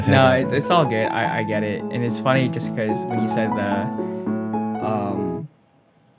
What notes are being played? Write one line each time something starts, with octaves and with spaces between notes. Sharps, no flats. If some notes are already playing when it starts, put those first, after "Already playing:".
Already playing: A4
C#4
A2 B4
B4
F#3
G#5
E4
A5
E3 A5
A2
G#3
A2
E3
A2
F#3 G#5
F#5
A2
G#5
B3
B5
A2 A5
F#3
A2
A3 G#5
F#5
B2
E4
G#4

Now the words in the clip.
head. No, it's, it's all good. I, I get it, and it's funny just because when you said the, um,